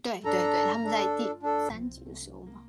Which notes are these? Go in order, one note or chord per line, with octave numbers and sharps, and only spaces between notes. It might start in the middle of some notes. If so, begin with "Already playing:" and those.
D4 A4 A#5
D4 A4
D4 A4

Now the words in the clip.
对对对，他们在第。三集的时候吗？